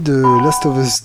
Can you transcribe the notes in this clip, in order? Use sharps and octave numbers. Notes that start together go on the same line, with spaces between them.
G5 B5
F#5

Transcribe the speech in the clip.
de Last of Us